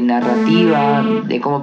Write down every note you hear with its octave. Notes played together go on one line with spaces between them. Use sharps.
A3